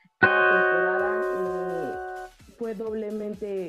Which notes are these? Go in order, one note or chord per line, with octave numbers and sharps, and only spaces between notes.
F#4 C5 C#5 D#5